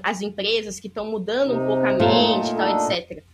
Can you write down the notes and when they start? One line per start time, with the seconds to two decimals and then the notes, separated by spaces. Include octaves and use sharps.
1.45 C3 D#4
2.00 A#2 F#3 A3 F4
2.15 D#4
2.57 D4 D#4 A4